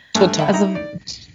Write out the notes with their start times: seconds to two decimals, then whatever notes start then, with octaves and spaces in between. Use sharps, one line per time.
0.15 G2 A3 G#5
0.39 E5 F#5 G5 B5
0.53 D#4 E4 A#5
0.75 D5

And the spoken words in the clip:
Total. Also,